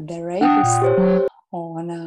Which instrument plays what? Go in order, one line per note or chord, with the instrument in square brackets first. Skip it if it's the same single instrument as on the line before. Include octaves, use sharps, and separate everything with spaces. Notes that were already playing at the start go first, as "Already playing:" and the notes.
[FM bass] D4 [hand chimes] F#5 G5 D#6
[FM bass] A#2
[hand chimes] G4 C5 C#5
[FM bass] F#3